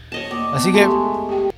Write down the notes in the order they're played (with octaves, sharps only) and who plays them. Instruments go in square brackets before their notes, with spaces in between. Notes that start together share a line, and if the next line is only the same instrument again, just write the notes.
[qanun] C#5 D#5 A5
[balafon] A#3 [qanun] D5
[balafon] B3 A5
[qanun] G#3 A3 [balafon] G4 A5
[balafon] G4 G5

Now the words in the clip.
Así que